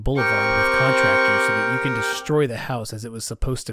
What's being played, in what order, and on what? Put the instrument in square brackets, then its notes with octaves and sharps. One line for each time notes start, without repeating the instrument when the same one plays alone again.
[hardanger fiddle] C4 C#6 [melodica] G4 A#4 G5